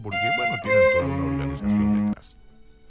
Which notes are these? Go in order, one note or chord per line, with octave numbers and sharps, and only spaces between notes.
F5
C5
C#3
G#2